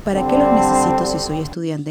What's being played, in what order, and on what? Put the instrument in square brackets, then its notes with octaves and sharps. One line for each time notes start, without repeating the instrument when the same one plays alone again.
[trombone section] D3 G3 C4 D4